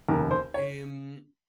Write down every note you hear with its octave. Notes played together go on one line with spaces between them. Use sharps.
F1 D#2 C#3 A#4
C5
C#5